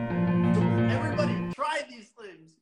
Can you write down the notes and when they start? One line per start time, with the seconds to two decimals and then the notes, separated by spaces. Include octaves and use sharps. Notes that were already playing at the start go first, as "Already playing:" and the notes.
Already playing: A#2
0.10 F3
0.27 F3
0.43 A#2
0.61 A#2
0.78 A#2
0.95 A#2
1.12 F3
1.29 F3